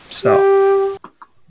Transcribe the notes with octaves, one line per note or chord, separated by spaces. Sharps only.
G4